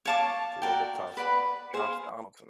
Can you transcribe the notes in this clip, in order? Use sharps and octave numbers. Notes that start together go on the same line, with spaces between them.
C#5 F5 A5 D6
F#4 A#4 D5 G5
B4 D5 F#5 B5
G#4 C5 F5